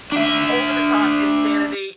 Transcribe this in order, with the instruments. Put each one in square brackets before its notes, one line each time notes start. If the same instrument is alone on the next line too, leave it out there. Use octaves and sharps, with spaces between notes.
[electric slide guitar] D4 E5